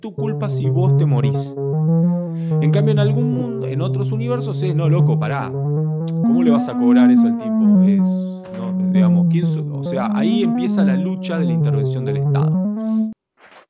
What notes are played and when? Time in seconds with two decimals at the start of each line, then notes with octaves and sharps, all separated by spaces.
0.18 C#3
0.28 D3
0.40 C#3
0.52 C3
0.64 C3
0.75 C3
0.87 C#3
0.98 D3
1.10 C#3
1.23 C#3
1.34 C#3
1.45 C#3
1.56 C#3
1.73 D#3
1.88 E3
2.03 F3
2.27 E3
2.51 D#3
2.74 D3
2.97 C#3
3.04 C3
3.08 C#3
3.21 D3
3.32 C3
4.37 C#3
4.61 D3
4.84 D3
4.99 D3
5.07 D#3
5.30 C#3
5.42 C3
5.54 C#3
5.65 D3
5.77 D#3
6.00 E3
6.24 A#3
6.35 B3
6.47 A#3
6.58 B3
6.71 B3
7.17 A#3
7.40 A3
7.64 G#3
7.75 F#3
7.86 G3
7.98 F#3
8.95 F#3
9.03 F3
9.26 E3
9.42 E3
9.50 D#3
9.62 D3
9.74 C#3
9.86 F3
9.97 G3
10.03 A3
10.09 G#3
10.21 A3
10.32 A#3
10.43 A#3
10.55 B3
10.66 G#3
10.78 G3
10.89 F#3
11.36 F3
11.48 E3
11.60 D3
11.72 C#3
11.83 C3
12.07 C#3
12.25 D3
12.31 C#3
12.41 D#3
12.54 F#3
12.65 G#3
12.76 A3